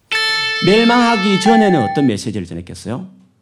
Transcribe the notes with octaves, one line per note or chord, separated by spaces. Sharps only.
A4 A6 C#7
G5 A6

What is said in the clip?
멸망하기 전에는 어떤 메시지를 전했겠어요?